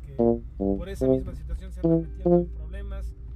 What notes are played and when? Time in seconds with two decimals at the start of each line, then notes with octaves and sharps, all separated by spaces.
0.19 A#2
0.60 G2
1.01 C3
1.84 E3
2.25 F3